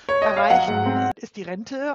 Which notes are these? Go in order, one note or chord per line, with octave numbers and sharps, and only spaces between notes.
C#5
D#5
F5
F#3 F#5
G#2
C4